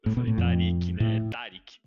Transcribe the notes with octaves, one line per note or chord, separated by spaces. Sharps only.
A2
B2
A2
F2
A2